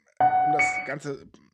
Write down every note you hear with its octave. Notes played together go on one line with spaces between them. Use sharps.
F#5
C#7